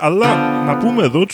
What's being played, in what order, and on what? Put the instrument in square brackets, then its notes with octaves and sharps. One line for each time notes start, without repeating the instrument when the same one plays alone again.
[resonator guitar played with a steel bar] D3 F3 [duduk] B3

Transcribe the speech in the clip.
αλλά να πούμε εδώ ότι